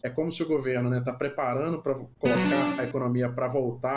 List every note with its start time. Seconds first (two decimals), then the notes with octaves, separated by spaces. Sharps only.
2.25 B3
2.35 F#3
2.45 D4